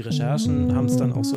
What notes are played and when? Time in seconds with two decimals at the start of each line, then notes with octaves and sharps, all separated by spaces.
0.10 D3 B3
0.33 A3
0.45 F#2 B3
0.57 F2
0.68 F#2
0.80 A2
0.92 B2
1.03 B2
1.15 A2 C#4